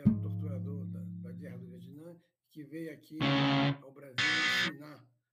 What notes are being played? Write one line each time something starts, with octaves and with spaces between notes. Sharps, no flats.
G#2 F3
D2 C#3
F#3 B3